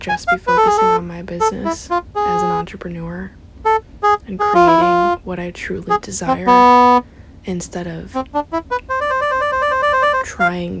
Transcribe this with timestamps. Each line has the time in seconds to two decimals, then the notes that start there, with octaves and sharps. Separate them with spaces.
0.09 G#5
0.28 F5
0.47 B4
0.57 A4
0.66 G#4
0.77 A4
1.41 A4
1.65 E4
1.91 F4
2.16 G#4
3.65 A4
4.03 G#4
4.40 G#4
4.54 F4
4.67 E4
4.81 F4
5.90 G#4
6.27 C4
6.47 B3
8.15 C4
8.34 D4
8.53 E4
8.71 B4
8.89 C5
9.01 D5
9.10 C5
9.21 D5
9.31 C5
9.41 D5
9.52 C5
9.62 D5
9.71 C5
9.82 D5
9.93 C5
10.02 D5
10.13 C5
10.40 F5